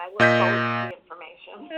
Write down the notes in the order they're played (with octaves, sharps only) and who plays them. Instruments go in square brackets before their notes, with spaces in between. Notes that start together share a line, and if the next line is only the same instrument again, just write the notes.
[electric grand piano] A#2 D#5 G6 B6